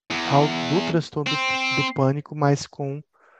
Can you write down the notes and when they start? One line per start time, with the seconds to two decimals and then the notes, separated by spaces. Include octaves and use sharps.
0.11 E2
1.26 C4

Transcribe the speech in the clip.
ao do transtorno do, do pânico, mas com